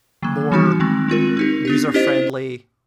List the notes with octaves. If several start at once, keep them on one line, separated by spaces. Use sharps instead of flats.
D#3 F#3 A#3
E3 G3 B3 D#4 F#4
D#3 G#3 C4
G#3 C4 F4 A#4
C4 D#4 G4
B3 D4 G4
C#4 E4 G4 C5 D#5